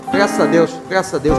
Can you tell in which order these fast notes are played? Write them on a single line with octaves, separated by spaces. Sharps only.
C#4 A3 G#4 D#4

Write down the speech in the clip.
Graças a Deus, graças a Deus.